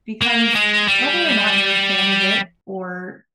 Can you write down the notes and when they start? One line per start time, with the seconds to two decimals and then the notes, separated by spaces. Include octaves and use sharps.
0.21 A#3
0.55 G#3
0.88 G3